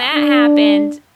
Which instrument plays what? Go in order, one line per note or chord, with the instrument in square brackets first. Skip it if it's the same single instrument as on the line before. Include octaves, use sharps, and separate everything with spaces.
[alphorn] D4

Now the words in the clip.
that happened,